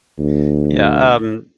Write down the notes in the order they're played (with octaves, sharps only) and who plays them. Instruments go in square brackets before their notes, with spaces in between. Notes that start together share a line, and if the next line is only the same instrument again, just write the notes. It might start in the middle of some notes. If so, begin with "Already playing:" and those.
[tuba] D2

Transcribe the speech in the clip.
Yeah. Um,